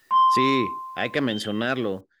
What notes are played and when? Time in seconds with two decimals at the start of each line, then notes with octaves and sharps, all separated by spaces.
0.11 C6
1.29 G7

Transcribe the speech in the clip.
Sí, hay que mencionarlo.